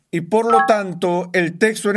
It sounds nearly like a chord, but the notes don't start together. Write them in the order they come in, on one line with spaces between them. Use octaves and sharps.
E6 G5 C#6 G#6